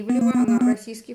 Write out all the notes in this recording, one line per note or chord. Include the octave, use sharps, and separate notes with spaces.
B3
A#3
B3
A#3
B3